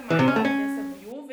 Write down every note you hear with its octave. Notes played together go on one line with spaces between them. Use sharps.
E3
C3
C#4
A3
C#4